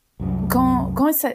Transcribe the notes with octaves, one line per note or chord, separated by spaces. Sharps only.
C2 F#2 G3